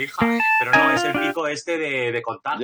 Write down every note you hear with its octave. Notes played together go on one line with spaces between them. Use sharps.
A#3
A5
C#4 D#4 A#4 D#5 G#5
F4
D4 F4 G4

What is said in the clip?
hija, pero no, es el pico este de, de contactos.